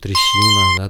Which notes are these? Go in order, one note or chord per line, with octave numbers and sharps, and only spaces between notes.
C6
C6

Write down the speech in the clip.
трясина, да,